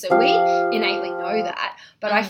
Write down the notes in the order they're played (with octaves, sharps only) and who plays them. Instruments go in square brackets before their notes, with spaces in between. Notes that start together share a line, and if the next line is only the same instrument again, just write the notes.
[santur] F3 G4 F5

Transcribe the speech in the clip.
so we innately know that but i Mm.